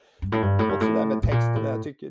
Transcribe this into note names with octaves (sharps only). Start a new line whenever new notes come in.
G2
A2
G2
A2
G2
A2
A2
A#2
A2